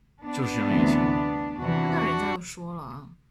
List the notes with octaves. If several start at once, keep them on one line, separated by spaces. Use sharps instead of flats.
B3 D4
D2 C3 E3
E2 C3 E3 D4 F#4